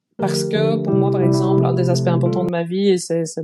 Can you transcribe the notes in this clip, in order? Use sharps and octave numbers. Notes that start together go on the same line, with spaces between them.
D3 F3 A3 G4 A#4
D3 F3 A3
C3 G3 E4 G4
C3 G3 E4 G4
E4 G4
C3 F3 A3
C3 F3 A3
D3 G3 F4 A4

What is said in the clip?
parce que pour moi, par exemple, un des aspects importants de ma vie, et c'est